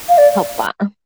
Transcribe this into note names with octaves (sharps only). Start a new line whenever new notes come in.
F5
D5